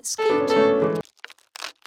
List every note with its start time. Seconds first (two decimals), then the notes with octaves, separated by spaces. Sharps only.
0.19 A4
0.30 B3 D4
0.40 C#4
0.48 B3 A4
0.56 A3 C#4
0.81 E3 G#3